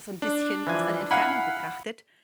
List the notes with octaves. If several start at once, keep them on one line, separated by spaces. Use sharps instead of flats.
D4
E3 F3 G#5
E4 F5 F#5 G#5 B5